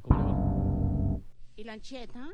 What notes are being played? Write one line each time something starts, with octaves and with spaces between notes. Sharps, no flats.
F#1 C2 G2